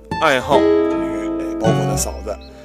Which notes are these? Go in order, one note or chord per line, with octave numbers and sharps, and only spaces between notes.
A5
E4 G#4 D#5
C#3 F#3 F#5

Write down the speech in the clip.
爱好女，哎，包括他嫂子。